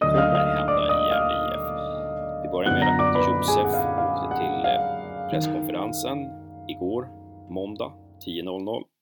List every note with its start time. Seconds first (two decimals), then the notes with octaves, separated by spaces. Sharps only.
0.01 D2 D3 F#3 D4 D#5 D#6
0.18 F5 F6
0.35 F5 F6
0.68 D5 D6
0.89 D#5 D#6
1.11 F5 F6
2.66 F#2 D3 F3 B3 F#5 F#6
2.82 A#5 A#6
2.99 D5 D6
3.15 B4 B5
3.48 G#4 G#5
3.65 F#5
3.74 F5
3.81 F#5
3.98 F5
4.31 F#5
4.64 F5
5.32 D#3